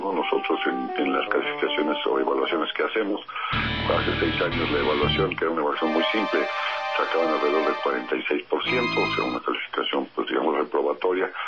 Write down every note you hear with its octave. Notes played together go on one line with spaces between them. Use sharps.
G4
F#4
G#2
D3
D4
D#3
D#3
G#3
D#1 A2 D3 E4
E1 B2 A#3 A4
D2 A2 D#3 G4
D5 D#5 G5 A5 C6 D6
A1 E4 C6 D#6 C7